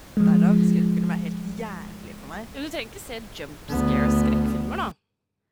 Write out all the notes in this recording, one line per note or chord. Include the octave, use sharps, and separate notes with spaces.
F3 G#3
D2 B3